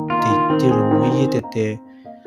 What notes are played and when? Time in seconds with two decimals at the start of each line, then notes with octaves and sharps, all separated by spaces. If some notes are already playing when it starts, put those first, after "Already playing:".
Already playing: D#3 A#3
0.10 A#3 F4
0.30 D#3
0.50 D#3 C4
0.71 G#4
0.91 D#3
1.11 D#3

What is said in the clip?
て言ってるのも言えてて、